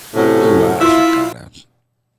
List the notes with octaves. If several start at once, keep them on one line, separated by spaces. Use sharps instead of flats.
A2 C3 F#3 A3 C#4
E4 F4